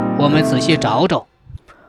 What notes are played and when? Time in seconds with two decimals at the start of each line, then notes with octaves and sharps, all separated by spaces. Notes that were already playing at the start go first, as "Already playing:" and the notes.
Already playing: A#2 G3 C4 D#4
0.31 C3 D#3 A3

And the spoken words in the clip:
我们仔细找找。